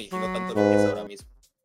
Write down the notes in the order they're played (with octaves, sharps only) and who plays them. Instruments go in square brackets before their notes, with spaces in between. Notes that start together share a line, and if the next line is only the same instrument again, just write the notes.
[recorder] F#3
[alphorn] G#2 [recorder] B4